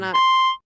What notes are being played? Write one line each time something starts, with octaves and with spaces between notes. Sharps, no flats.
C6